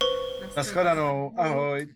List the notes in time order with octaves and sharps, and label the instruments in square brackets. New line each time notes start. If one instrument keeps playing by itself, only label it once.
[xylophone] B4 C5 C#6